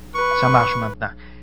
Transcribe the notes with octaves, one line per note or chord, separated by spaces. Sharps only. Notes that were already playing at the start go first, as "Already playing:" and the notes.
B4 C#6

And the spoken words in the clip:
Ça marche maintenant.